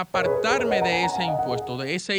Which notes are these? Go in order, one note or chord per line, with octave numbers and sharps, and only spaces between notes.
A#4 C#5
G#4 B4
G#4 B4
A#4 C#5
D#5 F#5
A#5
G#5
F#5 A#5
F5 G#5
D#5 F#5
D#5 F#5
G#4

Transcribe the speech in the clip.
apartarme de ese impuesto, de ese